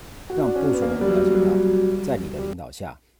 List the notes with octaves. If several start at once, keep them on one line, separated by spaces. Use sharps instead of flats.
F#4
D4
C#4
B3
A#3
G3
F#3
F#3
G3